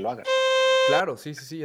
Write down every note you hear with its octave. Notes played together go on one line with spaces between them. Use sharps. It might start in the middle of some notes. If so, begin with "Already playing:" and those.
C5